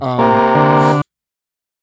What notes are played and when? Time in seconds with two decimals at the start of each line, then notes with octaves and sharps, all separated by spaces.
0.19 C3 A#3
0.55 D3